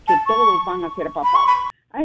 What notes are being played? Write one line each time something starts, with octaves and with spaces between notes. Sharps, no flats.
A5
C#6
B5
C#6
B5